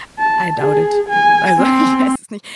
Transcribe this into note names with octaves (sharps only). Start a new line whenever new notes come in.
A5
G#4
G#5
C4